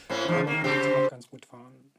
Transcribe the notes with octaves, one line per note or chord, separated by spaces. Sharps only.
A2 C4 C#4
E2 G#2 F3
D#3 A#3
C#3 C4 G4